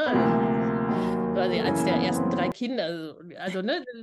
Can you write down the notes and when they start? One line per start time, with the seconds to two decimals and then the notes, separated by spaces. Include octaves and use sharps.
0.06 B3
0.13 D2 C3 F3 A#3
0.89 D#2 D#3 F#3
1.53 A3
1.65 F#2 C#3 E3 A#3
1.79 A#3
1.90 B3
2.04 B3
2.15 C4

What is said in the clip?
Also, mhm. war sie eins der ersten drei Kinder, also, also ne,